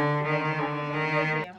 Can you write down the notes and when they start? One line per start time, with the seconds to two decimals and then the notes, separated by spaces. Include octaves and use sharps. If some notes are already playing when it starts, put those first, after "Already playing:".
Already playing: D3
0.25 D#3
0.59 D3
0.94 D#3